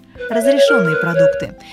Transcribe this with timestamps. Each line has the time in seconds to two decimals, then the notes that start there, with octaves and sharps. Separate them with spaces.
0.18 B4
0.31 E5
0.42 C#5
0.55 C#5
0.67 A#4
0.91 B4
1.15 C#5